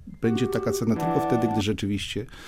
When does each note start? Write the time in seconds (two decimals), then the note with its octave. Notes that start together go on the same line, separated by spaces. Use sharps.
0.24 F#4 G4
0.96 E3 D4 F#5